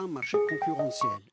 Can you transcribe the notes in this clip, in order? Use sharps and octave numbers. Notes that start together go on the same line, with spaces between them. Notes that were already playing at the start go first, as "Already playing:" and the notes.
C#7
G#4
A#6
G5
D#5
C#6